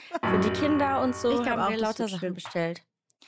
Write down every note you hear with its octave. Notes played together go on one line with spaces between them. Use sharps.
A1 F#2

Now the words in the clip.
Für die Kinder und so Ich haben auch, wir lauter Sachen schön. bestellt.